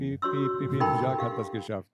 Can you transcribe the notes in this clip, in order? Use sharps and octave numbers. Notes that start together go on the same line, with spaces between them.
F#4 C#5 C6 E6
D#4 A4 A#4 G5 B5 C6
G4 F5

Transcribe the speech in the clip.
Piep, piep, piep, piep, piep. Jacques hat das geschafft.